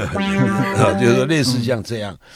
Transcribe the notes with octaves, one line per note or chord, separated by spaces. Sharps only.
G3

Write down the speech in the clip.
啊，就是说类似像这样。